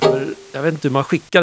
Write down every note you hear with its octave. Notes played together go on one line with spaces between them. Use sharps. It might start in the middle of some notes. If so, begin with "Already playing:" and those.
A#3 G4 G#4 C#5 D#5